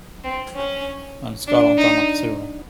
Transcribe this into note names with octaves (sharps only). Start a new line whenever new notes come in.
C4
C#4
D4
D#4